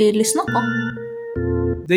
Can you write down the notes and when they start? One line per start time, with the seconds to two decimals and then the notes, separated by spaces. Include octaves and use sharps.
0.23 A4
0.48 B2 A3 A#3 F6 F#6 A6
0.97 A#4
1.36 E2 A#2 C4 F4 A4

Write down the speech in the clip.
vi lyssnar på. Det